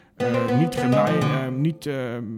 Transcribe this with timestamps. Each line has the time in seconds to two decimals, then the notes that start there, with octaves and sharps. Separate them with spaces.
0.20 B3
0.34 C4
0.48 B3
0.77 B3
0.92 G#3
1.07 F3
1.21 D3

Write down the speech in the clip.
Uh, niet, uh, niet uh,